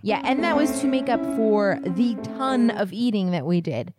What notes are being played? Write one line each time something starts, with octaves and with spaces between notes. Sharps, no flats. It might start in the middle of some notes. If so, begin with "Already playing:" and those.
C#4
C4
A3
C4
C#4
C#4
E4
C#4
C4
A3
G#3